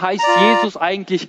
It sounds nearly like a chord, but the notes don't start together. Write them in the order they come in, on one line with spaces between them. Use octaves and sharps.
A#5 D5 F4